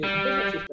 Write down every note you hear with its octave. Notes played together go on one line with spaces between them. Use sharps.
G3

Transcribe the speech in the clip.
я с ним тоже общаюсь по